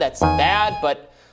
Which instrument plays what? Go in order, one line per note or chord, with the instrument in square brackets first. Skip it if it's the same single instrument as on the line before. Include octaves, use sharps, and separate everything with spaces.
[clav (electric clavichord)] E2 D#3 [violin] G#5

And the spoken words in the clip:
That's bad, but